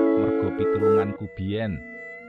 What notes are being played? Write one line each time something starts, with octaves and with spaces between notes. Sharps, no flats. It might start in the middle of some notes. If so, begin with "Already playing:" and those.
Already playing: C#4 E4 A4
A4
A4